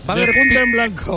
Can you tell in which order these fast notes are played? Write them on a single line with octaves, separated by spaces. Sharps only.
D#7 C7 A6 C#7 A#6